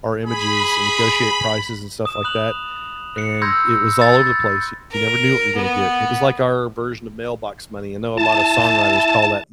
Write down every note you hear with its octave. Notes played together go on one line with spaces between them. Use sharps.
G#4 B5
D#6 E7
B5 D#6 F#6 F7 F#7
F#6 C7 C#7
B5 C6 E6 G6 G#6 A#6
B5 E6 A6
A#4
B3
E4 A5